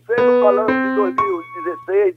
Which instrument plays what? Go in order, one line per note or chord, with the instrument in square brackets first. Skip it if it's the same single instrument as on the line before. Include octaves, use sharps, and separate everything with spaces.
[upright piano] B3
C4
C#6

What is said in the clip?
fez o balanço de 2016,